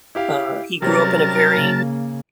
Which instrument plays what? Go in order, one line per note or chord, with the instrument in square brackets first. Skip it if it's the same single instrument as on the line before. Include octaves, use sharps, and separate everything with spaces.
[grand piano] E4 G4 F5
[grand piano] C3 G3 C#4 [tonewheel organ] F#3 A5 A6 [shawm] A#4
[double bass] C#3 A#3